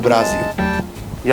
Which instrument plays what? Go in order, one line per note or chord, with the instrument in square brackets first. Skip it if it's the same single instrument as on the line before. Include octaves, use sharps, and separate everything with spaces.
[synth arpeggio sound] B3 F4 B4 [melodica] A#4
[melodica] G#3 A5
[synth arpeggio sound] D#2 F#3 A3 [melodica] G3 G5 A5